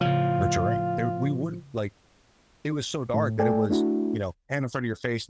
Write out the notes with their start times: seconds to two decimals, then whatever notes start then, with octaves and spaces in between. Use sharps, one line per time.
0.01 A2 C#3 F3 F4
3.14 A2
3.39 A3 A4 D5 G5 G#5
3.69 A3 D4 E4 F#4